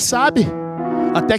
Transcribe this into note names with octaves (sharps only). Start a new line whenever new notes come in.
E3 E4
E3
B3 F4
F#4
D#4 F4
E4 F#4
B3 D#4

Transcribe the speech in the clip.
sabe. Até